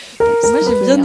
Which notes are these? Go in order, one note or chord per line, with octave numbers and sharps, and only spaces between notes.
A#4
A#4
B4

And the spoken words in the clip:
bon, Moi, j'ai bien énervant.